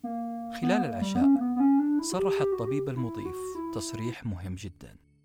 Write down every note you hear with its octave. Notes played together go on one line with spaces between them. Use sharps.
A#3
B3
A#3
G3
B3
C#4
A#3
B3
B3
C#4
D4
E4
F#4
G4
G4
F#4
G4
E4
F#4
E4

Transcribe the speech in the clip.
خلال العشاء صرح الطبيب المضيف تصريح مهم جدا